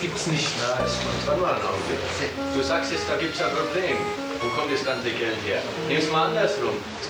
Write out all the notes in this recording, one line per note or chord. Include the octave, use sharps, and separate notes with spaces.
B1 D5
C#4
G#4
F6
F5
D5
G#4
C#4
C#6
C6
F6
E3 A#4
G#4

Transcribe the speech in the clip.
gibt es nicht. Na, jetzt warte mal einen Augenblick. Du sagst jetzt, da gibt es ein Problem. Wo kommt das ganze Geld her? Nimm es mal andersrum. Jetzt